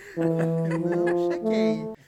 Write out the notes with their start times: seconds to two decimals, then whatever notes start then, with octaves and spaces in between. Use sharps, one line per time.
0.17 E3
0.80 F3
1.43 A3